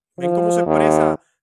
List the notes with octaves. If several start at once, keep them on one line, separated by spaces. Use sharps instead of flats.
F3
D#2